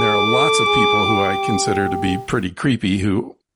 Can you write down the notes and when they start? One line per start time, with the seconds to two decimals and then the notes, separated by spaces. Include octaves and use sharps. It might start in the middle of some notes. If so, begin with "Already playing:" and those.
Already playing: G#4 D6
0.27 A4
0.66 G#4
1.05 G4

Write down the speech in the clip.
There are lots of people who I consider to be pretty creepy who